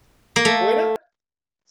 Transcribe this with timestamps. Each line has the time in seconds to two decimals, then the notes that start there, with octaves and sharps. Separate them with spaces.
0.36 A#3
0.45 A3